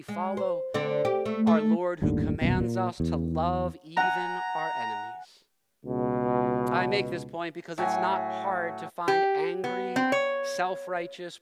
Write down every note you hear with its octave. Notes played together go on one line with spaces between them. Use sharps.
G#3
C5
D3 C4 D4
G4
A3
A3
G1 D#2 A2 D3
D#1 B1 F#2 B2
A#2
E2
F#5 G#5 A#5
C#2 B2
A2 F#3 G#5
G4
B3
C4
C#5